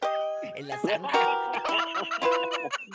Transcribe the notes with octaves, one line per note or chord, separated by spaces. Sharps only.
G4 D#5
G#4
E3 F#4 G4 A#4
E4
E4 F4 G#4 B4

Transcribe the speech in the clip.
En la zanja.